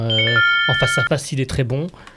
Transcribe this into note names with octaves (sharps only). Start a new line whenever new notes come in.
G7
C#7
A6
F6